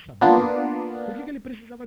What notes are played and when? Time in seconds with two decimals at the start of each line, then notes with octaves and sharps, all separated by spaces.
0.21 A#3 B3 D4 F4